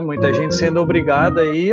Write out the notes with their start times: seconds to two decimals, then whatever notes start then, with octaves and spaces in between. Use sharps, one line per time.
0.17 A2 F3 C#5
0.33 C5
0.50 F#2 F3 A#4
0.82 F2 C3 D#3
1.14 F2 C3 D#3 D#5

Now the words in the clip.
muita gente sendo obrigada aí